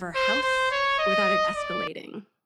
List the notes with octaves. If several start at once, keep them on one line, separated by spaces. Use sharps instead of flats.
C5
C5
C#5
D#5
D5